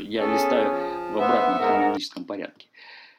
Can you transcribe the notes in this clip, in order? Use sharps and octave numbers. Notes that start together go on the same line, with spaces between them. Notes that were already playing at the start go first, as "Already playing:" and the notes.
B3 C#4 G#4 A4
F3
B3 B4 C5 E5 F#5
G#2 A#4 F#5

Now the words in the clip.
Я листаю в обратном хронологическом порядке.